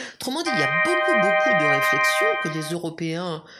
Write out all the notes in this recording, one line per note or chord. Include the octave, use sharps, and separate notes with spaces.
D#5 G5 C6